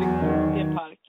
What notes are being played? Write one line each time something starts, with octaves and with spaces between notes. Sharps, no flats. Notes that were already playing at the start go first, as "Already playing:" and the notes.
Already playing: E2 F#3
D#3